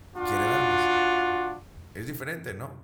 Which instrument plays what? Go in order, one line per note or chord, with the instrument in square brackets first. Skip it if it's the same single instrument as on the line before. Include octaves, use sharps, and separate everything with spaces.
[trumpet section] D4 F4 F#4